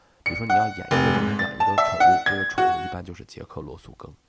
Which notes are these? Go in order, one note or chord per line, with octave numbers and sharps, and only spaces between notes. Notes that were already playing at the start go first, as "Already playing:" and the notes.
C#7
F#5
F1
G#2
A6
A5
E5
F#5
G#6
F#4